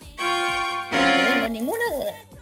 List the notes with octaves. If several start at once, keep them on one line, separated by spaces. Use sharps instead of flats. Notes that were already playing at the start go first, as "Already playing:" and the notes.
F4 G5 C#6
C4 C#4 F4 A#4 D5 F#5